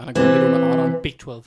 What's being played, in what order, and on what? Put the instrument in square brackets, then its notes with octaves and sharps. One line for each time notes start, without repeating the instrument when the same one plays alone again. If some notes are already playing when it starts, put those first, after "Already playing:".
[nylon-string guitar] C3 E3